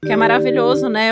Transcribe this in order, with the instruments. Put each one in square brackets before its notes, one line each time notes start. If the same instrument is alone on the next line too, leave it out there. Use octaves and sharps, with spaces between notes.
[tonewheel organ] D#3 [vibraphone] G4 D5